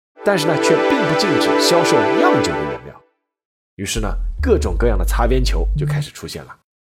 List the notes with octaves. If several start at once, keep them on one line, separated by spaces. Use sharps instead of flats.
D4 E4 G4 A4 B4
E1
D2
G1
D3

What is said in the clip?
但是呢，却并不禁止销售酿酒的原料。于是呢，各种各样的擦边球就开始出现了。